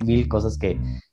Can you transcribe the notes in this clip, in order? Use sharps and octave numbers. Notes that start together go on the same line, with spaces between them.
D2
B1